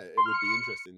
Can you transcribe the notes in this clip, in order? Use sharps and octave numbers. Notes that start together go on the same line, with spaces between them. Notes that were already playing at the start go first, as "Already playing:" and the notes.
C6
F6
C#7